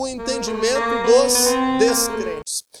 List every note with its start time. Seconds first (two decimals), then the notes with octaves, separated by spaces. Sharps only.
0.18 A#3
0.47 A3
0.75 A#3
1.04 B3
1.35 B3
1.46 C4
1.88 A#3
2.10 A3